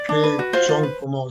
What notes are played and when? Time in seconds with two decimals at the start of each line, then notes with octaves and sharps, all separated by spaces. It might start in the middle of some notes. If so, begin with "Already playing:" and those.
Already playing: D5
0.09 D4
0.24 B4
0.39 F#4
0.53 F4 C5
0.69 F4
0.83 B4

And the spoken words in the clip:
que son como,